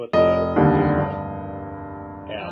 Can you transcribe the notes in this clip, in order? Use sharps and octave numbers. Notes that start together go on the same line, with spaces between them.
F1 D#5
D#2 D3 G3
G2